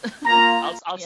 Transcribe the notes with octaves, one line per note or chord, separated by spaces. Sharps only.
A#3 F4 A#5